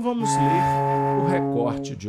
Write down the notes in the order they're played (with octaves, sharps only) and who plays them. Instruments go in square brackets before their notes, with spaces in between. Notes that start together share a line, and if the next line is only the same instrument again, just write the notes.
[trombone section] C#3 [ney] A5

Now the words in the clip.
vamos ler o recorte de